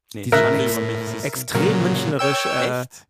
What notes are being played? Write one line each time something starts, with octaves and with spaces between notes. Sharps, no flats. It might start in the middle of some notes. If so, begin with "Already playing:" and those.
A2 A#4 E5 F#6
A#2 C#3 F#3 A#4
C#5 G5 E6